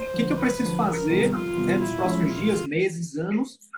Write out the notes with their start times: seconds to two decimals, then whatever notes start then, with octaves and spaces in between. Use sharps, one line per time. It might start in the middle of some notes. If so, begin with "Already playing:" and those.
Already playing: C5
0.14 D3 F3
0.37 F#2 B4
0.61 D3 F3
0.85 F2 A#4
1.10 C3 D#3 G3 B3
1.33 F2 F4
1.56 C3 D#3 G3 B3
1.80 A#2 E4
2.05 F3 G#3 C#4
2.28 A#2 F4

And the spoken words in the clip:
O que, que eu preciso fazer né, nos próximos dias, meses, anos